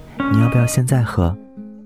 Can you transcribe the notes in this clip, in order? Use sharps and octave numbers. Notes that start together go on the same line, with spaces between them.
C#4
D#5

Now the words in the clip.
：“你要不要现在喝？”